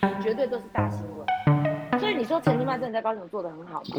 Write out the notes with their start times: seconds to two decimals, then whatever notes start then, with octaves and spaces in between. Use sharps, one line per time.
0.03 G3
0.78 G#2
1.28 F#5
1.47 D3
1.65 D#5
1.93 B3
2.47 D#3